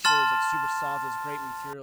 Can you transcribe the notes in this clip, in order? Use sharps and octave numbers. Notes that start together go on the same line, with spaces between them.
A5 C6 F6 A6 E7